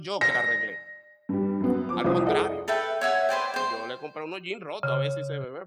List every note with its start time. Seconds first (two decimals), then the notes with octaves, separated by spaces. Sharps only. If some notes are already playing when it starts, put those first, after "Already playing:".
0.21 A#6
1.29 G2 G3
1.61 F#2 B3
1.89 F3 D6
2.04 C2 F2 F4 C5 D#6
2.26 E4 G#4 A4 D5 D#5 F#5
2.68 A4 B4 E5 G5
3.01 C#5 E5 F#5 G#5
3.29 B4 C5 D5 G5
3.54 C5 G5
4.83 C#3